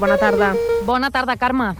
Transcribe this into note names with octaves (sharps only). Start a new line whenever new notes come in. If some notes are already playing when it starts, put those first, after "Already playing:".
C#5
C#5
A#4
G#4
A#4
A#4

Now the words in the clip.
Bona tarda. Bona tarda, Carme.